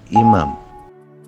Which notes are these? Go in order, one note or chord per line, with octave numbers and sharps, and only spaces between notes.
G#5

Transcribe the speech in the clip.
imam.